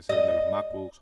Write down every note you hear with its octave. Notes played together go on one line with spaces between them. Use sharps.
D#5